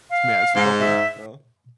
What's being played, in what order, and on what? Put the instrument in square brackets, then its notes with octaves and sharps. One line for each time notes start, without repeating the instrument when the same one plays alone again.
[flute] F5
[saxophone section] G#2
[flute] E5